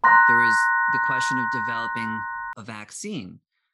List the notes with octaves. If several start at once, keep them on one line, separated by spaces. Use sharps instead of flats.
A#5 C6 F#6 A#6